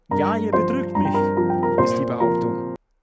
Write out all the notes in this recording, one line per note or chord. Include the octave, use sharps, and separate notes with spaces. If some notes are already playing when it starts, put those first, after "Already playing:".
G2 A#4 A#5
F3 C5 C6
G2 A#5
G5
A#4 A#5
F3 A#5
G5
A#4 A#5
A#2 C5 C6
F3 A#4 A#5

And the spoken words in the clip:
ja, ihr betrügt mich, ist die Behauptung.